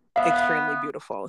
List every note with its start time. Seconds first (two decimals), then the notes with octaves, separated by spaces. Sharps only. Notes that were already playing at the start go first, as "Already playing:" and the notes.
0.16 B3 E5 F5